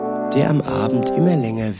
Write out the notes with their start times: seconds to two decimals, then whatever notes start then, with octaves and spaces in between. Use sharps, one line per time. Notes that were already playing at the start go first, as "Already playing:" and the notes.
Already playing: B2 A3 D4 F#4 A4
0.64 C3 G3 C4 G4